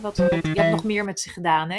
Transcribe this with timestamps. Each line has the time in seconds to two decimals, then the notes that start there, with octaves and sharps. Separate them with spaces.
0.18 F#3 C5
0.32 E3
0.44 D#3
0.57 E3 E5